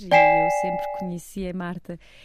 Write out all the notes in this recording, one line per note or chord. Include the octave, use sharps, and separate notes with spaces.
D5 G5 G#5 B6 C7 E7